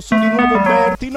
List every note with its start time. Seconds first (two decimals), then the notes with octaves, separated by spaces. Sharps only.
0.12 A3
0.39 B3
0.55 G3
0.66 F#3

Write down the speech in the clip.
su di nuovo Bertin